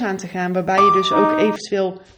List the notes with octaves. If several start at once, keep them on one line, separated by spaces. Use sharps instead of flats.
D6
D#4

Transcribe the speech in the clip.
aan te gaan, waarbij je dus ook eventueel